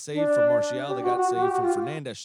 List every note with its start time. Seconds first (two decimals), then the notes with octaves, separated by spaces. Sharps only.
0.13 D4
0.73 D4
0.87 G4
1.02 F#4
1.17 F#4
1.32 F#4
1.42 G4
1.52 F#4
1.62 F4